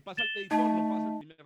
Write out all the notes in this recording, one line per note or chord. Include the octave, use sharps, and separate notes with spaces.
A6 E7 G7
A3 D#4 D#5 A5